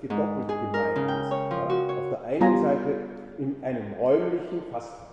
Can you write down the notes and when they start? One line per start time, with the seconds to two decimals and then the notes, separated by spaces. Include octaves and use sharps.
0.10 G#2
0.49 G#4
0.74 A#4
0.96 C#3
1.08 G5
1.31 C#5
1.51 F3
1.69 F#4
1.89 C#5
2.41 G3 B3 F4 G4 G#5 A#5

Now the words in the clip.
gedoppelt gemeint ist. Ja? Auf der einen Seite in einem räumlichen, fast